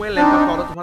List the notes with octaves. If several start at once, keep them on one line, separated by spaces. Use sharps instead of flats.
C4 D4 D#4